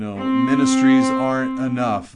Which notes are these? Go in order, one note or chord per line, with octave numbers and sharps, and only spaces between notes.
C4